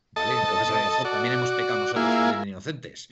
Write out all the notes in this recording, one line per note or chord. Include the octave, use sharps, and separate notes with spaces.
A4 D#5 A5
F#4 D5
A#3 E4 F4 G#4